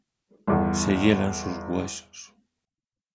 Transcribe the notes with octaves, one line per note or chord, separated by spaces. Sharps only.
G1 E2